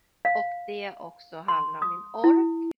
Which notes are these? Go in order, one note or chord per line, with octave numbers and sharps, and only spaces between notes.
F5
C6
D#6
E4